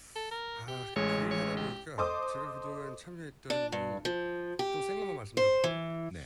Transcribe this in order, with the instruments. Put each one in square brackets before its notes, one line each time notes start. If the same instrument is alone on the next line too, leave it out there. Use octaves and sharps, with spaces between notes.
[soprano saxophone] A4
A#4
G4
[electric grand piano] A1 G#3 [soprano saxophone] C#5
[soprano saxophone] C#5
G4
[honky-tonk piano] A4 C5 D#5 C6 D6 D#6
[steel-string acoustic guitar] D4
G2
F3
G4
C5
E3